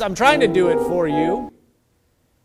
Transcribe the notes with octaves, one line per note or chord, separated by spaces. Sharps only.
G#2 D3 D#3 C4 E4
B3 C4 D4 G4 G#4 A#4
B3 D4 F#4 E5 G#5